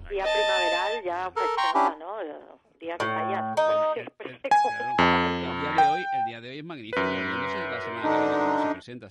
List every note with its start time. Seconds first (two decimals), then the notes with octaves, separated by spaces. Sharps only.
0.22 D#5 A5
1.36 A4 A#4
1.57 G5 A#5 C6 C#6
1.75 C#4 D4 E4 G4
3.00 A2
3.57 D#4
4.51 G#5
4.98 F2
5.78 G5
6.93 F#2 B4
8.02 D3 D4 D#4